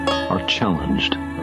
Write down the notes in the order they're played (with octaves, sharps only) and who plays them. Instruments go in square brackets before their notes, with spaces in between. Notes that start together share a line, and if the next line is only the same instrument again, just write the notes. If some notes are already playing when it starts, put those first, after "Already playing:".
[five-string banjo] C#5 D#5